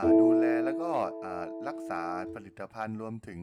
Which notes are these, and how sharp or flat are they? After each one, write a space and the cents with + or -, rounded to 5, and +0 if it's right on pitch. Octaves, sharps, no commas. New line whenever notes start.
E4 +0 A4 -5